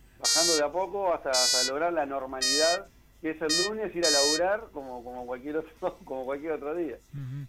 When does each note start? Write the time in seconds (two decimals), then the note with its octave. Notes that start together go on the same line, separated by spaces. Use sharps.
0.25 A#4
1.34 B4
2.42 D#5
3.49 D#5
4.03 D#5